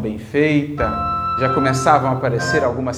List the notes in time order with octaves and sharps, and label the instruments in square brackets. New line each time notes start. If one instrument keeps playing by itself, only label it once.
[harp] F3 [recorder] E6
[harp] F4 G4
[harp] C3 D#3 F3 [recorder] G6